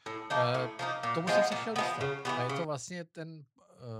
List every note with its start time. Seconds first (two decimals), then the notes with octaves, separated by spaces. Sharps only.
0.06 A2
0.30 F3 A#3 D#4
0.54 A2
0.79 F3 A#3 D#4
1.03 A#2
1.27 F3 G#3 B3
1.52 A#2
1.76 F3 G#3 B3
2.01 C#3
2.25 G3 B3
2.29 E3
2.49 C#3